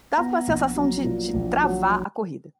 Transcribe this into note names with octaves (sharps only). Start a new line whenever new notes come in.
B3 A#5
A#1
F#3
A#2
A#1
F#3